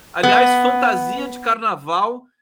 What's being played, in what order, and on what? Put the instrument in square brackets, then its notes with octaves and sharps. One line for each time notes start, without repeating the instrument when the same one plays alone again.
[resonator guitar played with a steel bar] B3